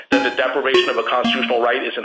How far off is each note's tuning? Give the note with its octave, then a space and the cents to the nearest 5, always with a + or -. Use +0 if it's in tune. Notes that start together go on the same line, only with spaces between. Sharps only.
C#4 +0
F#4 -35
A#3 -5